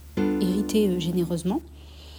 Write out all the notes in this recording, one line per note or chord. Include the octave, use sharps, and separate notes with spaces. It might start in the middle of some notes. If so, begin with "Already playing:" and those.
G3 B3 D4 F4 A4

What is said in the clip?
hériter généreusement.